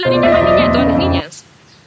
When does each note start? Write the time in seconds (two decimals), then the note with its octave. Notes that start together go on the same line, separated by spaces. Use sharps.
0.05 B2 C5
0.14 D5
0.23 E2 E5
0.32 D#5
0.41 F#3 D5
0.59 E2
0.77 C#3
0.95 F2